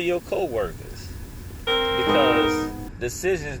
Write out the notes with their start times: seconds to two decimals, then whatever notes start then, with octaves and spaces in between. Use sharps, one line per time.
1.68 C4 A#4
2.07 G#2 B3 D#4